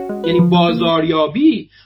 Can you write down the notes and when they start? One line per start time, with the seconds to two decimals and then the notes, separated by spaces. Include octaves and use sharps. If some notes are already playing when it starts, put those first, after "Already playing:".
Already playing: C#4 F#4
0.09 G#3
0.24 B4
0.39 F3
0.54 F3
0.69 A#3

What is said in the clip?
یعنی بازاریابی